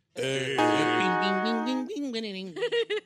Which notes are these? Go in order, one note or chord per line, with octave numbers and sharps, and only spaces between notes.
D#4 F#4 G#4 G#5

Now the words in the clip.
Eh, ping, ping, ping, ping, ping, ping, ping.